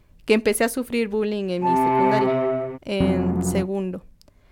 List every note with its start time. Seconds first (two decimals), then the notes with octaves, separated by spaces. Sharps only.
1.63 C3 A5
2.26 E5
3.00 F1 F2 F#3 C4